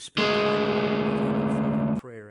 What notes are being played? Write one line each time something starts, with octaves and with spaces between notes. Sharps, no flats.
D2 G#3